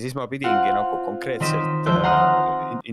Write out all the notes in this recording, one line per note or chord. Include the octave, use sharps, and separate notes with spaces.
C4 F4 F5 F#5
D#3 C4 D#5 B6 E7
D2 F3 C5 E5 G6
F#5 A#5 C6 D#6 F6